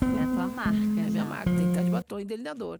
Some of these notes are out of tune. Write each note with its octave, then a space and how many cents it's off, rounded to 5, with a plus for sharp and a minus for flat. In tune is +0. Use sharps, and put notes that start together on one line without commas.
C4 -45
G#3 +30
F3 +25